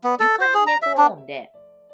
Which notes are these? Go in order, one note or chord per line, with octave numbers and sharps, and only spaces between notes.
B3
A4
C5
G#4
A#5
E5
D4